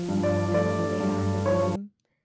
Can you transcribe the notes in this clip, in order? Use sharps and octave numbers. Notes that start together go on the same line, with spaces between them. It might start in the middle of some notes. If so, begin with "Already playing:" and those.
Already playing: F3
G2
D5
A3 D5
G2
F3 C#5